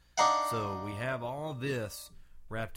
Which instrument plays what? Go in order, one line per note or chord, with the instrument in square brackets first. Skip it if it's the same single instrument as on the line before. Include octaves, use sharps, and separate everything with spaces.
[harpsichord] D4 D#4 F5 F#5